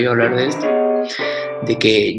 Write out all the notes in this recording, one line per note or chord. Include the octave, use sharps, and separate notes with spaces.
E3 F#3 F#4
D#3 E3 C4 D4 D#4
B3 G4 G#4 C#5 D#5
C3 A4 D5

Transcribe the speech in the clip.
yo a hablar de esto, de que